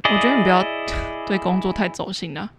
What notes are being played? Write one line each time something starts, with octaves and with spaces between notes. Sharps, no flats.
E4 G#4 D5 D#5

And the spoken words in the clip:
我觉得你不要对工作太走心了。